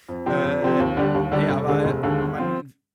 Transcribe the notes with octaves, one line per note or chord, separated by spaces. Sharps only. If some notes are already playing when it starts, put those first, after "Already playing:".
F2
C3 F3 C4 G4
F2
C3 F3 C4 G4
D#2
D3 G3 D4 G4
D#2
D3 G3 D4 G4
F1
D#2 D3 G#3
F1
D#2 D3 G#3
G1
F3 C4 F4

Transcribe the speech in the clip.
Äh, nee, aber man,